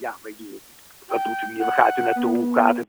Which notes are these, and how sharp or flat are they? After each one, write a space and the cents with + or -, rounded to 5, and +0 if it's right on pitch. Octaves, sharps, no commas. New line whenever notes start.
G5 -15
F#5 +5
B3 -30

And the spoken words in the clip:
ja, weet je, wat doet u hier? Waar gaat u naartoe? Hoe gaat het